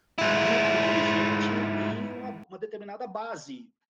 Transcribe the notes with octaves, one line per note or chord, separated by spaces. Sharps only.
G#2 E4